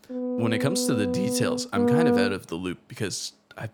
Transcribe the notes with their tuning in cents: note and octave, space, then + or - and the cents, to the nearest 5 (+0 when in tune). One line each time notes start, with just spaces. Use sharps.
B3 +10
B3 -45